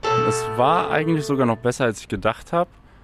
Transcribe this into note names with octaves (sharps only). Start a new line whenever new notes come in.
B2 A3 A4